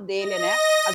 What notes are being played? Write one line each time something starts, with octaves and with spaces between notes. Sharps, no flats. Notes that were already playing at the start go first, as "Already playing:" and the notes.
D#5 A#6